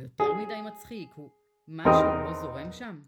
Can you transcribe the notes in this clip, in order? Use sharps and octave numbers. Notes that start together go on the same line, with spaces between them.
G#4
E2 C4 D#4 A#4 G5 D#6